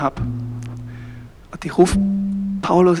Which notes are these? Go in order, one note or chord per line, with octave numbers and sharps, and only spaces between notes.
A#2 B3
G3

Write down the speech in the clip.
habe, und die ruft Paulus